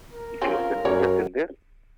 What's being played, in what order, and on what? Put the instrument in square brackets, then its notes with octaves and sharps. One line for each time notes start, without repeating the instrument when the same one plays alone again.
[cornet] A#4
[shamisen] C4 C#4 [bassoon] F4
[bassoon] F#2 [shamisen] C#5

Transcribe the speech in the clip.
y que los tenemos que atender.